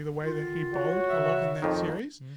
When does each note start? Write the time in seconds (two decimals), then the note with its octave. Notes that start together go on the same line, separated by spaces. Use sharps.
0.24 D3 D#3 F4
0.74 F#4 C#5
1.10 C#3 E3 E5
1.62 F2 D#3 D#4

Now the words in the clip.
The way that he bowled a lot in that series,